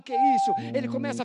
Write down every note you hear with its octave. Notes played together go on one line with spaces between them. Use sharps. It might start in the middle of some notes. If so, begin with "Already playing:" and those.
G5
A#2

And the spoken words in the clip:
que é isso. Ele começa